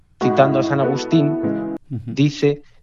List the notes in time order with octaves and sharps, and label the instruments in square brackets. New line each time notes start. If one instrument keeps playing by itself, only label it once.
[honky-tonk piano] A2 G#3 D#4 [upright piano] F#4
[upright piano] E4
[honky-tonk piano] B3 F#4 A4
[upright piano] E4
[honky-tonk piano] C#3 E3 G#3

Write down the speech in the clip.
citando a San Agustín, dice